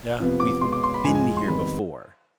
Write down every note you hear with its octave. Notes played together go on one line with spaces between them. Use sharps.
F2 C3 F3 B3
D6
B2 G#3 B3 C6
D6
C6
B5
G#2 F3 G#3 G#5
G#5
C6
F2 D#3 G3 B3 B5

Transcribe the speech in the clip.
Yeah. We've been here before.